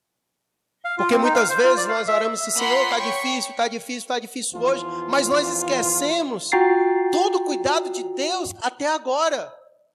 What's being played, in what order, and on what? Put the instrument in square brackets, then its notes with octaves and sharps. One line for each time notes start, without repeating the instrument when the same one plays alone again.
[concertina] F5
F4
C4
D#4
F5
C5
F4
D5
F5
E5
[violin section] A#3 F4 F#5 B5 C6 B6
C#5 G5 C#6
[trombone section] E2 F3 F4
[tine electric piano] F4 F#4 G5 A#5 A6 C7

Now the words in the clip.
Porque muitas vezes nós oramos assim, Senhor, está difícil, está difícil, está difícil hoje, mas nós esquecemos todo o cuidado de Deus até agora.